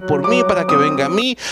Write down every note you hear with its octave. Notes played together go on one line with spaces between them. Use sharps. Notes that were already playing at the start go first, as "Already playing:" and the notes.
Already playing: F#3 F#6
F#3 D6
C4 D#6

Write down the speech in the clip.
por mí, para que venga a mí,